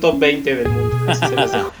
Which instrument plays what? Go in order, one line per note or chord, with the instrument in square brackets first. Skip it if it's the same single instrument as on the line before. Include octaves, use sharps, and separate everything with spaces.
[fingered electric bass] C#4
[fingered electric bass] E1 A2 [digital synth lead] G#4
[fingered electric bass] B2
[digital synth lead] G4